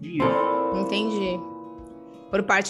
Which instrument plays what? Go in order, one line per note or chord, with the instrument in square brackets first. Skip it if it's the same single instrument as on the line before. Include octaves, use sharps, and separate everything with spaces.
[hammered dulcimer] A#2 E3 C6 [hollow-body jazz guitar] C4 A4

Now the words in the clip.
dias. Entendi. Por parte